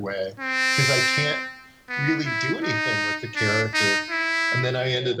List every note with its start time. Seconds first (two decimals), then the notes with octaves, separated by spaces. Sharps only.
0.40 C4
1.89 B3
2.26 E4
2.63 D#4
3.36 D4
3.74 D#4
4.10 E4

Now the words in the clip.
way because I can't really do anything with the character. And then I ended